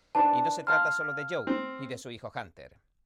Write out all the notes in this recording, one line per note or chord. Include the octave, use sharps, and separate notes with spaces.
E3 D4 C5 A5
F5 A5 C6 F6
C4